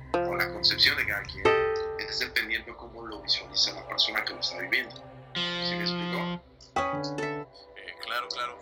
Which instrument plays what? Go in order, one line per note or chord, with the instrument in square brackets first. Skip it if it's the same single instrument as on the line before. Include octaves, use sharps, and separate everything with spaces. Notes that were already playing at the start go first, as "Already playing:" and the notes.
[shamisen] F3
[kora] G4 A4 D#5
[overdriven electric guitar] F3
[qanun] C#4 B4 [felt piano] G5 C#6 D#6
[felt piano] D3
[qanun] A4 E5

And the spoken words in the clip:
o la concepción de cada quien, es dependiendo cómo lo visualiza la persona que lo está viviendo. ¿Sí me explicó? Eh, claro, claro.